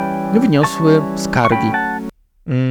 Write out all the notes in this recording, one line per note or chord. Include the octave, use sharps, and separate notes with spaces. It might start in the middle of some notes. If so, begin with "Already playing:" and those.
Already playing: E3 G3 C#4 G5 B5
E3 G3 C#4 A5 C#6
C#6
F#3 A3 C#4 G5 B5
F#5 A5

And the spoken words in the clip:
wniosły skargi.